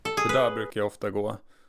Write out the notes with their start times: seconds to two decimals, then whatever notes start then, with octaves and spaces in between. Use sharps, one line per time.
0.05 A4
0.17 G#4
0.29 B4